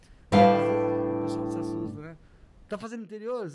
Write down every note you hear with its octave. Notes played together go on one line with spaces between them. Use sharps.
A2 G3 D4 A4 B4 F5